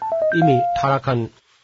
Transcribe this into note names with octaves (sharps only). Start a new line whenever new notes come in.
A5
E5
D#5
G6
F5